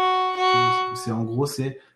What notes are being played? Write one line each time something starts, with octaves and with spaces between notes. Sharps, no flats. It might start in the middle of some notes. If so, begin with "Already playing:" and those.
Already playing: F#4
F#4